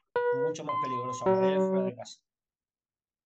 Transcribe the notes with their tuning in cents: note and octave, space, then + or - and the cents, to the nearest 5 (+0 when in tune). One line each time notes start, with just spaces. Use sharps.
B4 -30
C6 -25
F#3 +40